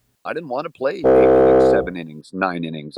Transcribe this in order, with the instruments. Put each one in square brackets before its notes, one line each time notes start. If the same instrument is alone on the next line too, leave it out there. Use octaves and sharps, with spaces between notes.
[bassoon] C2